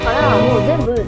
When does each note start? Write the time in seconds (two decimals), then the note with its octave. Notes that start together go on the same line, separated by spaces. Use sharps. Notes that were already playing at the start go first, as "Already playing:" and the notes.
Already playing: D#4 G4 B4 D#5
0.21 A2
0.40 B2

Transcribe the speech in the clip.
から、もう全部